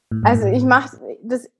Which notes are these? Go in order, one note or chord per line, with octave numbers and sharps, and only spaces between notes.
A2
G#2
A2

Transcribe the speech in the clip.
also ich mache das.